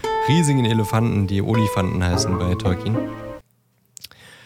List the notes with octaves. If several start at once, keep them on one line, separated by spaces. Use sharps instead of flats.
A4
B4
C#2 A2 G4 D#6
C6 C#6
B3
C4 D4 D#4